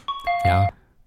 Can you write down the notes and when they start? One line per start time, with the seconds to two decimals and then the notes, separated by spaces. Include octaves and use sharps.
0.08 C#6
0.27 F5
0.45 F5